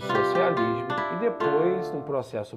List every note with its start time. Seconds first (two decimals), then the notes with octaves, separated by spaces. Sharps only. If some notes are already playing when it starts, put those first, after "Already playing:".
Already playing: C3 G3 B4
0.09 F4
0.15 G4
0.35 G4
0.57 F4
0.90 D4
0.98 E4
1.40 D3 A3 F4